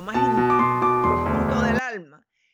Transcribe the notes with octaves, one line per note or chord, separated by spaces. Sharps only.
B2 A5
B2
D6
B2 C6
B2 D6
E1 C6
D2
D2